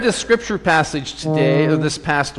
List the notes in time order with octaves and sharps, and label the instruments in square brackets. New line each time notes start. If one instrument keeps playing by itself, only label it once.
[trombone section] D#3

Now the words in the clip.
this scripture passage today, or this past